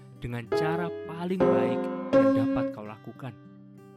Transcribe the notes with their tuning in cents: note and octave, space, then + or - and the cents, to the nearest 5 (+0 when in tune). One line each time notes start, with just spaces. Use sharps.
E4 +0 G#4 +0
F3 +40 G#3 -40 C4 +0
C#4 -35 C5 +35